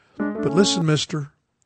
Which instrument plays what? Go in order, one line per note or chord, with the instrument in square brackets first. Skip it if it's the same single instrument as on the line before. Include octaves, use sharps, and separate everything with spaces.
[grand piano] G#3 [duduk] D4
[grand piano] A3 [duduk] D4
[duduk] C#4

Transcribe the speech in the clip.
But listen, mister,